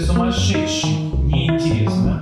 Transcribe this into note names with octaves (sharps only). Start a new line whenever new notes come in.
C#2
A#3
F#2
D#4
D#3
C2
C3
E4
G#2
F#3
A1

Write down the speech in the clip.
сумасшедший неинтересна,